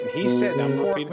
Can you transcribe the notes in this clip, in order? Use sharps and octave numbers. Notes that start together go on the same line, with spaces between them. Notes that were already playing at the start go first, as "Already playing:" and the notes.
Already playing: B4
B2
C#3 A#4